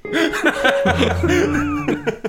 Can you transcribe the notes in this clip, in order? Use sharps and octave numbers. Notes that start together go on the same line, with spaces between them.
G#4
C#5
F2
D3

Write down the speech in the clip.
the